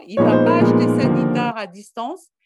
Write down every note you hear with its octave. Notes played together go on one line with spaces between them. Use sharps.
A#2 F3 G#3 B3 D#4 C#5
C5
A#4
A#2 F3 G#3 B3 D#4
D#2 D3 F3 A#3